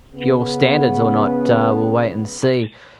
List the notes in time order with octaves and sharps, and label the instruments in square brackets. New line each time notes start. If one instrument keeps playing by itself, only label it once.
[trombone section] C#3 B3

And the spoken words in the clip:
your standards or not. Uh, we'll wait and see.